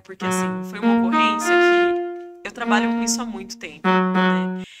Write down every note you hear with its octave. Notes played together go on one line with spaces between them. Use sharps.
F#3
A#3
D#4
F4
A#3
F#3
F#3